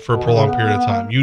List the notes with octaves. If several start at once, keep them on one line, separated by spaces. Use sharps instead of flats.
B2
D#3
C#3
B3
B3
B3
A#3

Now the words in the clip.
for a prolonged period of time. You